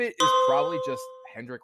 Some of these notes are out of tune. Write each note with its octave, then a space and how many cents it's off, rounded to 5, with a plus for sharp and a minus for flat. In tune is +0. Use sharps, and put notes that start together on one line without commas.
C5 -35 C6 +0 D#6 +15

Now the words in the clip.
it is probably just Hendrick